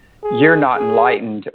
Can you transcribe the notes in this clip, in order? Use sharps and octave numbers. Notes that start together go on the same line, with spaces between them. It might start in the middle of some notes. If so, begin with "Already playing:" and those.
G#4
G#4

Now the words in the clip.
you're not enlightened